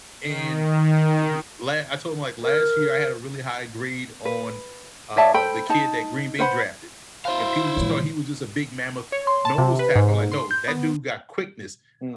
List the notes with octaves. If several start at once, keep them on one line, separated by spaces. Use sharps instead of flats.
D#3
A#4
B4
C#5 D5 E5 A5
A4 C5 G5 B5
D#4 A5
B4 C5 F#5 B5
E4 C5 F5
A#1 D#3 E3 G#3 C#5
C#5
C6
A5
C3
B4
G#2
C6
G6
B3